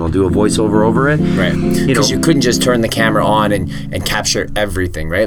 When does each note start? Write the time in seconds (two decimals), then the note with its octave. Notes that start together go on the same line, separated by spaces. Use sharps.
0.07 A#2
0.29 F3 A3 C4 E4
0.52 A#2
0.73 F3 A3 C4 E4
0.96 D#3
1.19 F#3 A3 C4 F4
1.41 D#3
1.62 F#3 A3 C4 F4
1.84 E3
2.07 G3 C4 E4
2.29 E3
2.52 G3 C4 E4
2.74 C3
2.97 D#3 G#3 C#4
3.18 C3